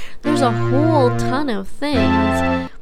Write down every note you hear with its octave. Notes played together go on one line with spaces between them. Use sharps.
A#2 F4
F2 C4 E5 A5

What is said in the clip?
there's a whole ton of things